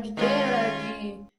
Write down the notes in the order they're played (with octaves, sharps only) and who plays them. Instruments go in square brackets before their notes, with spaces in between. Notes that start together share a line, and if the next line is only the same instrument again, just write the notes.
[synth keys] D#3 G#3 [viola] C#4 F4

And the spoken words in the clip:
de treino, horário de,